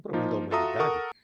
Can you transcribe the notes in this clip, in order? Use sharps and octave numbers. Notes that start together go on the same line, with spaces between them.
F3 A#3 D#4 F4
F4 F#4 A4 E5 A#5 D#6
A4 A#4 F#5 C#6 D#6